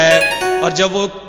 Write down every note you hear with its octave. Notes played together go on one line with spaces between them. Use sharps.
C#5
G#5
A#5
F#4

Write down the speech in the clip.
है? और जब वो